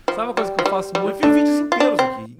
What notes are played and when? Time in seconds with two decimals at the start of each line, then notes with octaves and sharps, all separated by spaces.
0.08 F3
0.37 G3
0.59 F3
0.66 G3
0.95 G3
1.23 A3 D4
1.72 F4
1.80 D4
1.99 C4